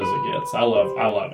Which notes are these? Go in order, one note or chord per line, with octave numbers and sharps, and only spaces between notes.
B4
G4 C5